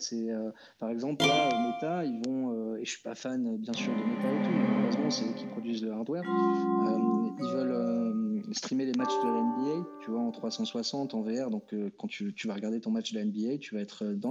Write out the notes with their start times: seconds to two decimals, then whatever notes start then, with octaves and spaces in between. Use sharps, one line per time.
1.20 F5 C6 D6
3.72 C#3 F3 G#3 B3 C4 D4
6.22 F#3 G#3 C#4 F4 F#5 C6
7.37 F#3 C#5 D#6
8.99 D4 G4 C#5 D5